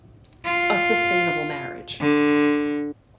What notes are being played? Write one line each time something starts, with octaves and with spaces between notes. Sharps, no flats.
F4
D3